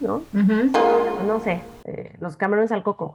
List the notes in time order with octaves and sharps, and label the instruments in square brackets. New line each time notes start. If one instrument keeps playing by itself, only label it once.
[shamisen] G#3 A#3 F4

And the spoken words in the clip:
¿no? no sé, eh, los camarones al coco.